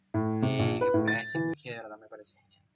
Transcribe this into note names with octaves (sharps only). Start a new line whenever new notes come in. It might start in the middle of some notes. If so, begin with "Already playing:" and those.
A2
C3
A#1
B4
A2
A6
E3